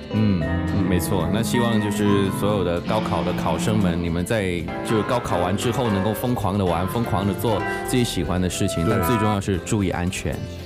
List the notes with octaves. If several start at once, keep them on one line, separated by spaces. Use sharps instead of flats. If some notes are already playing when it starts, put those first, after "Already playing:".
C4 B4
F2 D#3 E5 A#6
D2 E3
G#3
B3 A#5 A#6
B2 D3 B5 C6
F3 C#4 E4
G3 C#4 E4 E5 G5 C7
C#2 C#3 B4 C6 E6
B3 C#4 D4 F4 G4 G#4
B2 B3 G4
G4 A4 A#4 C5 C#5 A5
F#2 D3 F3
A2 F3
G3 E4 F4
G4
F#1
E5
B3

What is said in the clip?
嗯嗯，没错。那希望就是所有的高考的考生们，你们在就是高考完之后能够疯狂的玩，疯狂的做自己喜欢的事情，对但最重要是注意安全。